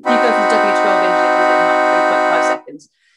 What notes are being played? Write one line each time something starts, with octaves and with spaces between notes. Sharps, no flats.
C4 D#4 F#4 B5